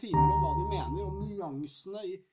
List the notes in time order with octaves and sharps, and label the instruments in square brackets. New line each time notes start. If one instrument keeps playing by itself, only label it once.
[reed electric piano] D2 D3 G4 A#5